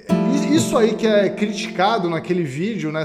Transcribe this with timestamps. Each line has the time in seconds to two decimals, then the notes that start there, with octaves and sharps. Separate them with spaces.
0.09 F3 G3 A3 E4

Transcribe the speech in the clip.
Isso aí que é criticado naquele vídeo, né?